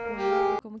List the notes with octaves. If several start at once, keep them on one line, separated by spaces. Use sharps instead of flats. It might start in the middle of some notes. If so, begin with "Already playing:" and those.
Already playing: A#3
G4
G#3